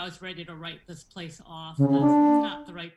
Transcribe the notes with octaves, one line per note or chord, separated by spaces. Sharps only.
C#3
C#3
D4